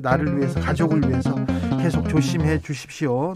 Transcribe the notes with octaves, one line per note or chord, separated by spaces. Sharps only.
E2 E3
F3
C#3
F3
E2 E3
F3
C#3 G3
G#3
F2 A#3
C4
C3 A#3
G#3
F2 C4
A#3
C3
C4
E2 A#3
G#3
C3 C#4
F3
E2 E3